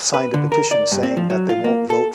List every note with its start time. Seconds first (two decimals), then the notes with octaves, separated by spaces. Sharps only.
0.14 B4
0.34 D3
0.52 A#4
0.71 D5
0.92 G2
1.03 C4
1.17 F3
1.30 F#3
1.49 F4
1.64 A#3
1.90 A4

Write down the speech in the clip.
signed a petition saying that they won't vote